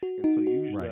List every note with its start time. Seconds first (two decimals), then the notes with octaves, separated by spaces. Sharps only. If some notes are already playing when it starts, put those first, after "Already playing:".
0.03 F#4
0.24 D#4
0.47 F#4